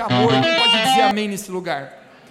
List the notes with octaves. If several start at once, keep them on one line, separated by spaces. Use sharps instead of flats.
B2
C3
E4
A#4
A3
C4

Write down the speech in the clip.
amor. Quem pode dizer amém nesse lugar?